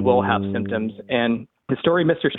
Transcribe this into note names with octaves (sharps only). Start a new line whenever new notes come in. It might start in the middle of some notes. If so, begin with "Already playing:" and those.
Already playing: G2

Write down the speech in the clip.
will have symptoms. And the story Mr.